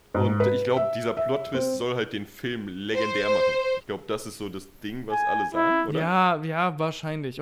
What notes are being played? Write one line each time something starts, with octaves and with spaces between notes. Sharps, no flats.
G#2
B4
E5
E5
C4
C5
G#5
E4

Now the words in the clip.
Und ich glaube, dieser Plot-Twist soll halt den Film legendär machen. Ich glaube, das ist so das Ding, was alle sagen, oder? Ja, ja, wahrscheinlich.